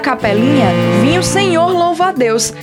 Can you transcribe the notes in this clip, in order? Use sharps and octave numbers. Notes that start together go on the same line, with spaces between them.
A#2 F3 A#3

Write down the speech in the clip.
capelinha, vinha o senhor louva-a-Deus,